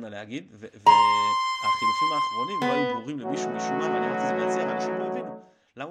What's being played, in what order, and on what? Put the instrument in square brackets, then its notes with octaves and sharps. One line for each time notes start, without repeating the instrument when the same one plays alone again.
[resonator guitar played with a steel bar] A#5 [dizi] C6
[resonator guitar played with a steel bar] B3
[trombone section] E3 F#3 A3 C#4 D#4 F#4